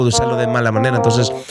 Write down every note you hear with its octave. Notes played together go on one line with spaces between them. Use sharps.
A#3
A3
C4
A#3
C3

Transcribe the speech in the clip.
usarlo de mala manera. Entonces